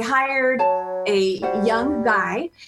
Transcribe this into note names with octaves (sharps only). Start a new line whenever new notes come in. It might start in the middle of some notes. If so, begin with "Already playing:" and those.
F#3 C#5 A5
G3 F#4 C5 F#5